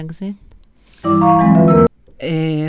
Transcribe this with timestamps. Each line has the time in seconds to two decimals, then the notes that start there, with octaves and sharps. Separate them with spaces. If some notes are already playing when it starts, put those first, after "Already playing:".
1.03 G2 E3 G3 E4 D5 D6
1.21 F5 A#5 C#6
1.39 E3 F#3 G#3 C4
1.55 D3 F4 B4 E5
1.68 E2 A#3 A#4 E6